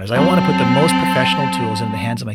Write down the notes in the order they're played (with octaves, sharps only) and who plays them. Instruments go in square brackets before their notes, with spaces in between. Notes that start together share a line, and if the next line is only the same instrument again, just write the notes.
[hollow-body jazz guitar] F#2 [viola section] C4 [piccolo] A5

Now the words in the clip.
it is I want to put the most professional tools in the hands of my